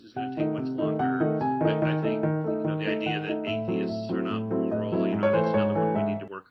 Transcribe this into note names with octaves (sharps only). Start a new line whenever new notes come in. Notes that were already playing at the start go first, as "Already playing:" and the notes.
C3 F#5
D#3 A3 D#4
C3
D#3 A3 D#4
C3 F#5
D#3 A3 D#4
C3 G#5
D#3 A3 D#4
D#3
A3 D#4
D#3
A3 D#4
D#3
A3 D#4
D#3 F#5
A3 D#4
A2 E5
F#3 A3 C4 E4
A2 E5
F#3 A3 C4 E4
A2
F#3 A3 C4 E4
A2 D#5
F#3 A3 C4 E4
G#2
C#5
E3 A3 C5
C5
G#2 C#5
E3 A3
G#2 E5